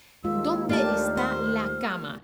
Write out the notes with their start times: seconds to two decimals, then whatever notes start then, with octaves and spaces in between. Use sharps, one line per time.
0.24 D#2 G#3 F4 E6
0.69 A3 A#3 D4 G4 A5 F6
1.17 C5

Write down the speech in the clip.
¿Dónde está la cama?